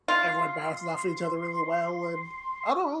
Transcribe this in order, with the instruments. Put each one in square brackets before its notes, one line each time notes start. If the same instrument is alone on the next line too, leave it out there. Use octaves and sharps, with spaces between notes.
[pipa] F4 [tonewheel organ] C6